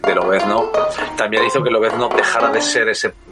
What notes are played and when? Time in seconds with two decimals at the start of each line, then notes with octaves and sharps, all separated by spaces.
0.04 F5
0.21 G3
0.39 F4
0.58 A4
0.74 D#5
0.98 D#4
1.37 C5
1.90 F3
2.11 F#3
2.40 C#4
2.53 D4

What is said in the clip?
de Lobezno también hizo que Lobezno dejara de ser ese,